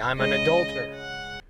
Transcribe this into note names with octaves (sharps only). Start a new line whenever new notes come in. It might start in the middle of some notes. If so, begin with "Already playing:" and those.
C#2 C#3 G#3 C#4 D#5
F#5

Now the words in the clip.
I'm an adulterer,